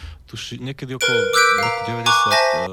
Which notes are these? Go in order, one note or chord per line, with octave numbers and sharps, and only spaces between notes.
A#4 B4 F#6 D7
D6 E6 F#6 G6 B6 D7
F5 A#5
G#5 A#5 C#6 D6 F#6
C5 E5 G#5 A5 A#6 B6